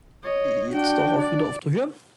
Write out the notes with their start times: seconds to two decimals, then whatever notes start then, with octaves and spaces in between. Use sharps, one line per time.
0.23 C#5 D#5
0.71 D4 F#4 G5
1.19 D5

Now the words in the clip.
jetzt auch auf, wieder auf der Höhe.